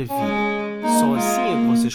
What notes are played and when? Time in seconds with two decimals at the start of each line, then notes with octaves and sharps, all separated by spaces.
0.09 C#4
0.17 G#3
0.83 A#3 D#4
1.15 G#3 F4
1.48 A#3